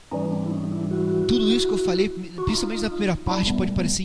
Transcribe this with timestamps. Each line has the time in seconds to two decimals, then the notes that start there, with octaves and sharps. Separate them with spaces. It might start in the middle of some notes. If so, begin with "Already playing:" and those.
0.11 G#2 E3 G3 C#4 D#4
0.31 C4 D4
0.46 E4
0.51 C#4 D#4
0.71 D4 E4
0.91 E4 F#4
2.38 F#4
2.48 D#4 F4
3.27 A#2 G3 D4 E4
3.47 A3 B3
3.67 A3
3.78 B3